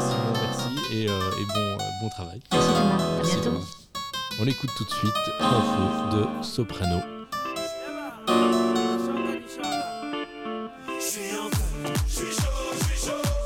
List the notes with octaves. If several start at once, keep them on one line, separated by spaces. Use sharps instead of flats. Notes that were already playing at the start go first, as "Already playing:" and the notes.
Already playing: C2 B2 F#3 A#3
A#4
A4
A#4
C5
B4
C5
D5
C#5
E5
D#5
F#5
E2 B2 G#3 C#4 F#5
F#5
F5
E5
C#5
C#5
C5
B4
B4
C#5
D5
D5
D#5
D#2 D#3 G#3 C4
F5
D5
E5
A#2 F#3 A#3 D#5
E5
F#5
F#5
F5